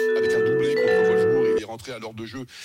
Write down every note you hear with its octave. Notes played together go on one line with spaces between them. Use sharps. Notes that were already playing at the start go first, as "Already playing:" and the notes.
Already playing: B3 A4
F#4
F#3 A4
E4
B3
F#4 B4
F#3 A4
F#4
E4
B3